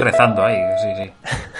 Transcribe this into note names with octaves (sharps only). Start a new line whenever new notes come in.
E5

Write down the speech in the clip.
rezando ahí, sí, sí.